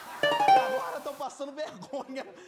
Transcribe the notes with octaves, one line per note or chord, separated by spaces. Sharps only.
D5
A#5
G#5
G5
C5